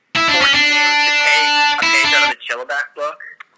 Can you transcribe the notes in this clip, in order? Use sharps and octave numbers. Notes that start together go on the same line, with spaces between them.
E4
D4
C#4
D4
E4
D4